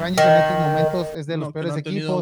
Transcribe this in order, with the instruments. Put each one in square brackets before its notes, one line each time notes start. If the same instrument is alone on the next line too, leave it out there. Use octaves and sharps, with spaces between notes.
[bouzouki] D#3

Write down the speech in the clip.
Rangers en estos momentos es de los No, peores no equipos.